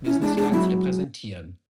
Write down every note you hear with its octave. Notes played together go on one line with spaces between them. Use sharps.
E3 C#4 E4
G#3 D4 G#4
G#3 D4 G#4
F#3 E4 F#4